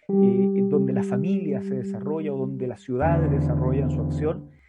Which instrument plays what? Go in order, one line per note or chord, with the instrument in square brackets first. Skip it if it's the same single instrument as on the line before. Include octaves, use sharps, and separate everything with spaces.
[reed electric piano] G3 G4
[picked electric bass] E2 D3